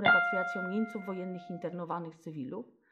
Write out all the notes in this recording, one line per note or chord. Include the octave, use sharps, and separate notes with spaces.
F5 F6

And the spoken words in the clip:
repatriacją jeńców wojennych internowanych cywilów